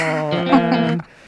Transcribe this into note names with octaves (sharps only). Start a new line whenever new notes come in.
F3
C4
A#3
A#3